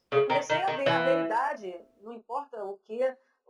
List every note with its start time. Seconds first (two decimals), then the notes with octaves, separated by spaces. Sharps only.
0.12 C#3
0.30 D#3
0.50 D#3
0.68 D#3
0.86 E3